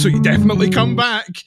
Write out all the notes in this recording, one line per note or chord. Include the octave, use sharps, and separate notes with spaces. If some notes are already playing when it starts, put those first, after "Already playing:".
Already playing: D3
A3
G2 G#3
F#3
C3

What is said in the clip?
So you definitely come back,